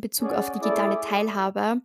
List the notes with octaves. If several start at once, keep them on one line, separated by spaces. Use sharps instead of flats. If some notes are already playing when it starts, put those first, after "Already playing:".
C#4 G#4 D5 F#5
A3 E4 G#4 D5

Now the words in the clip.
Bezug auf digitale Teilhabe.